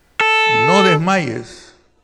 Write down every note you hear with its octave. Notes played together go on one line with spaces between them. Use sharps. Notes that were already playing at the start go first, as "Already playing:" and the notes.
A4